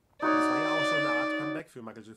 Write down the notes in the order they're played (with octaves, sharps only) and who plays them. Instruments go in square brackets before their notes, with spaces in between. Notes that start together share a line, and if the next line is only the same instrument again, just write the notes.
[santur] D#4 F#4 C#5 [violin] D5